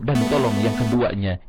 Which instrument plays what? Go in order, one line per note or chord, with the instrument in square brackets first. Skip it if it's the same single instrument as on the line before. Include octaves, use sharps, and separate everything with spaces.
[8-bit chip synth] A3 B3